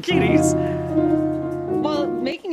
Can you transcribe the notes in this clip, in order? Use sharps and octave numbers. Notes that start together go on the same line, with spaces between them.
F2 C#3 F#4
F4
D#4
F4
D#4
F4
D#4
F4
F4
G#2 D#3 F#4
F4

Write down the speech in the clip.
kitties. Well, making